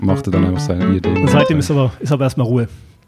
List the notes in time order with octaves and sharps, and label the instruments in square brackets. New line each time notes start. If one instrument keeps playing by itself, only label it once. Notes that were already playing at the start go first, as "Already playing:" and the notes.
[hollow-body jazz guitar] C#3
E3 G#3
D3
F#3 A3
A2 G#4
A4
F#3 A3 B4
C5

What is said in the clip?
machte dann einfach sein, ihr Ding. und seitdem und, ist aber, ist aber erstmal Ruhe.